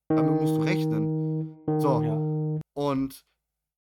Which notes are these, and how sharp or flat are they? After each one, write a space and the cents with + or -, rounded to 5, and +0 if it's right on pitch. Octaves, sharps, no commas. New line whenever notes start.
D#3 +15
D#3 -20